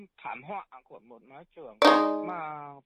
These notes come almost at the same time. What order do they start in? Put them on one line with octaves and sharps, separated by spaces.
D5 D#4 G#3